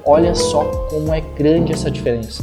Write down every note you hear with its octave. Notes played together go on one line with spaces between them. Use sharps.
G#2 F3 A3 A#4
B4
C5
C2 C3 D#3 F#3 A3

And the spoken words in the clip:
Olha só como é grande essa diferença.